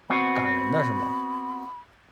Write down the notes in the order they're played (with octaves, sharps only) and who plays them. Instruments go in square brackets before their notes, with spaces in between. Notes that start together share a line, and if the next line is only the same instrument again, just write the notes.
[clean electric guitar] B3 C4 F#4 [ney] B5